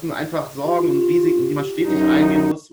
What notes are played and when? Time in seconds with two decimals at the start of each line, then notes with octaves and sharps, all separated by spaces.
0.64 F4 G4
1.88 F#2 D#4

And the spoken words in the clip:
sind einfach Sorgen und Risiken, die man stetig eingehen muss,